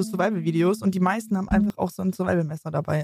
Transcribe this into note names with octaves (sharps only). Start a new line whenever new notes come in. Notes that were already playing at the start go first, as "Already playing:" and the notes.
Already playing: A3
G#3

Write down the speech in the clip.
Survival-Videos und die meisten haben einfach auch so ein Survival-Messer dabei.